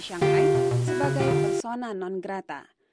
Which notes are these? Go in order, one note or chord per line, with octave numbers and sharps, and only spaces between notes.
D3 F4 G4
C3
B2
E4 F#4
C#3
C3 F4 G4
C#3
D3